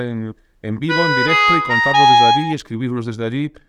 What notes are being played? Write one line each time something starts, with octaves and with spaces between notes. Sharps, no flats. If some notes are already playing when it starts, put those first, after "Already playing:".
B4
G#4
A#5
G#5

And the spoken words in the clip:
en, en vivo, en directo y contarnos desde allí y escribirnos desde allí